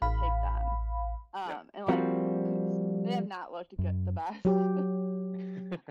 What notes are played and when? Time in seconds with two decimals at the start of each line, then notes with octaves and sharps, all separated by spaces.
0.02 A1 F5 B5
1.88 F3 G3 A#3 C4 F#4
3.79 F#2
4.45 F#3 G4